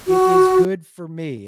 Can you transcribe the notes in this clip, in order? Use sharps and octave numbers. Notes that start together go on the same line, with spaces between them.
F#4